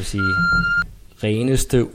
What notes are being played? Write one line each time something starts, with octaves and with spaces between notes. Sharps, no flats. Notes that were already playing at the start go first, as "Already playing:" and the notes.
F6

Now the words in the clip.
vi sige, reneste